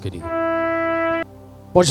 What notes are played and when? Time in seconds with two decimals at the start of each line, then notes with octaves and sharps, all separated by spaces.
0.23 E4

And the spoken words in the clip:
querido. Pode